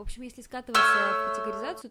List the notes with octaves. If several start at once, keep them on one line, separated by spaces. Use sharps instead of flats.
A3 C#5 E6 F6